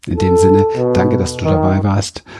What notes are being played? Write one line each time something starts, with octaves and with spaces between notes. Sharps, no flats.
A4
B2
D#3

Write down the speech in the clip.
In dem Sinne, danke, dass du dabei warst